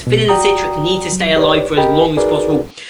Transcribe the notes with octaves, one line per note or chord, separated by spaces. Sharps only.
B2
F#4 D5 G5 A#5 D#6
F#3
G4 B4 C#5 D5
G4 A#4 D#5 G5 B5
D#4 F#4 G#4 A#4 B4 D5